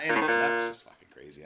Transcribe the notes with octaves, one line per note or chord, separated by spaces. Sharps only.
A#2
A2
D#3
A#2